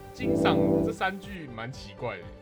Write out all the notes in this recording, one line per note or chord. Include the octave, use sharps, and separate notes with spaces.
A1 G2 E3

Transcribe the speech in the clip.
欣赏这三句蛮奇怪的，